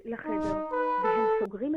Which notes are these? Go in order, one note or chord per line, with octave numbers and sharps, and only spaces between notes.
D#4
B4
A4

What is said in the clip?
לחדר והם סוגרים